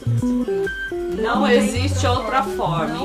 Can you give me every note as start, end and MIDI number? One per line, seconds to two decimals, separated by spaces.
0.06 0.20 46
0.22 0.43 59
0.48 0.66 67
0.67 0.90 91
0.92 1.15 65
1.18 1.28 69
1.35 1.67 56
1.76 2.16 42
2.21 2.38 84
2.46 2.61 66
2.66 2.79 51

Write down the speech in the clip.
do vestibulinho. Não, não existe outra, forma. forma.